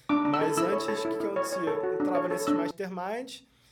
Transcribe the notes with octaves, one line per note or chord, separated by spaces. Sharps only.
D4 D6
D4
E6
A4
E4 E6
C#5
A4
E4
E4
C#5
C#5
A4
F#4
D4
C#5
A4
D4 E6